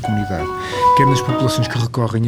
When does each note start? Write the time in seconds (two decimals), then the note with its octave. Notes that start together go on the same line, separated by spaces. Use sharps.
0.04 F#5
0.39 F#4
0.72 B4
1.07 F#4
1.29 D#4
1.62 G#5